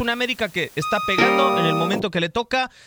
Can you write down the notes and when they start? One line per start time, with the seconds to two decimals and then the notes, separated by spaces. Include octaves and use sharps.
0.82 D#6
1.18 G3 A#3 A#4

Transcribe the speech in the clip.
una América que está pegando en el momento que le toca.